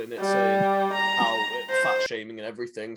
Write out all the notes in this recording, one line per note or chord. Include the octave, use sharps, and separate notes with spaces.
G3
A#5
C5